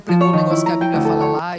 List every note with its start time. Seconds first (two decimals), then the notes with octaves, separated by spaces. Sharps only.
0.09 F3
0.21 C#5
0.33 D#3
0.51 E4
0.66 A#5
0.81 G5
0.94 D2
1.05 A4
1.21 C#5